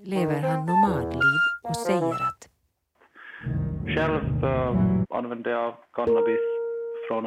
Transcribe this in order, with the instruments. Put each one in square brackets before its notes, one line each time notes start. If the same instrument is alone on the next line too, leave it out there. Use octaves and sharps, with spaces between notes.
[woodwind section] D#3
C4
A5
E2
F6
A#3
F3
E3
E6
[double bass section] F1 C2 F#2 D#3
A1 D#2 D3 F#3 G#3
F#1 D2 B2 D#3
A1 F#2 A#2 E3 F#3 G3
[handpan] A#4